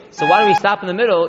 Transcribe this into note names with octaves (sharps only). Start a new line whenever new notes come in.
G#5